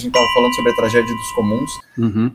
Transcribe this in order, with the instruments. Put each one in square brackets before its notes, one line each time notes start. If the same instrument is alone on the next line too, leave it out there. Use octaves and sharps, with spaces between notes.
[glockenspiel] B5 C6 B6 D7 F7 F#7